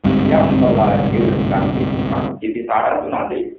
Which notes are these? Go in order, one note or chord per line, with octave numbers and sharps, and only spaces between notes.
G1 C2 G#2 C3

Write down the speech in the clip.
yang melahirkan Ishak. Siti Sarah itu nanti